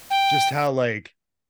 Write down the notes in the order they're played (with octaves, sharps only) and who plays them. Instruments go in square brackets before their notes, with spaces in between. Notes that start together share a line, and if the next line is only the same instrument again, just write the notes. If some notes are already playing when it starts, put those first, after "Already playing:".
[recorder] G5